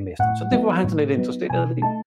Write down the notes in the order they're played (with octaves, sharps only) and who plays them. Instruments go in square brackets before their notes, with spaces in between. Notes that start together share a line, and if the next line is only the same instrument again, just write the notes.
[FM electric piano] A2 F#5
F#3 B3 D#4
A2
F#3 B3 D#4
B2 G#5
A3 D#4 A5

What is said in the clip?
mesteren. Så det var han sådan lidt interesseret i.